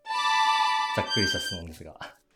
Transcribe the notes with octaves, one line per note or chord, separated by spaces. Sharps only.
A5 B5 D6
G6